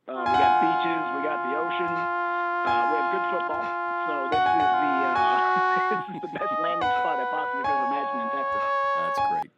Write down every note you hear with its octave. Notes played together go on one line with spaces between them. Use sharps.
F4
G#5
F#5
G#5
G#5
F4
F#4 F#5
G#5
F#5
F4
F#4 G#5
D#5
B4 F#5
C#5 G#5
G#5